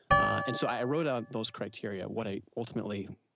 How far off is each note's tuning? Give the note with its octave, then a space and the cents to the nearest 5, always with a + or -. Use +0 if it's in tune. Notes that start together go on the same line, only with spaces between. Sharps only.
D5 -35 G5 +15